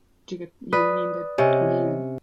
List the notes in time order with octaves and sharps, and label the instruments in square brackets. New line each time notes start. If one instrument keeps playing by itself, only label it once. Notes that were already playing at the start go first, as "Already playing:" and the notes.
[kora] B4 [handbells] D5 D#6
[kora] C3 C#4 [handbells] C#5 D#5 G#5